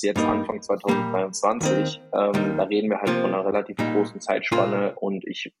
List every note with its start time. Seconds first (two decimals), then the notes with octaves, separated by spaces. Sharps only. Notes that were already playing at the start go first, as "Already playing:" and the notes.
0.16 G2 G3 A#3 D#4
0.88 A#2 G3 A#3
1.61 D#2 D#3 C4
2.34 D#2 D#3 G3
3.07 C3 F3 A#3 F4
3.79 A#2 G3 D#4
4.52 C2 A#2 A#3 F4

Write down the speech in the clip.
jetzt Anfang 2023, ähm, da reden wir halt von einer relativ großen Zeitspanne und ich